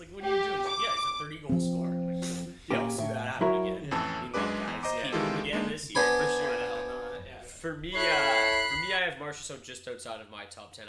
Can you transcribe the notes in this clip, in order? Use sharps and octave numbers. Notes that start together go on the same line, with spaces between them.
G4
D6
F3 C4
A#2 C#4 G4
A2
F#3 E4 A#4 C#5
F2 A2 E3 C#4 A5 E6
F#2 G#3 D4 G#4 B4 D6
E2
C5 D#5 A#5 D6
D#3 E3 G#3 F4 G4 A4
G#3 A#3 D4 D#4
B3 D4 C5 G#5 B5
E4 A4 C#5 B5 F#6 C7